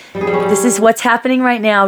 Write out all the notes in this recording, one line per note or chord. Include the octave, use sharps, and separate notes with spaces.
G3
G#4
G3
C#4
G3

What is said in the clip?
this is what's happening right now.